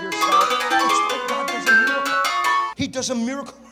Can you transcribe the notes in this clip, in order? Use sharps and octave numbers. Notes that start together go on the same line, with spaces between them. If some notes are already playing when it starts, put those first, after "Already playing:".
Already playing: E4
G#4
C#6 D#6
B3 D6 E6
D#6 F6
B3 D6 E6
G#5 A#5
E4 G5 A5
B5 C#6
G#4 C6 D6
B3
C#4
F4
A4 F6 G6
C#4
C#4 E6 F#6
F4 C#6 D#6
A4 B5 C#6